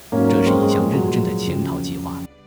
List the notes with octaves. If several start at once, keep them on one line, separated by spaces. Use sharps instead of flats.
G#2 F#3 A#3 C#4
A#3 C#4
G#3 C4
G#3
A#2 F3 G#3
F#3
G#3
F2 C#3 F#3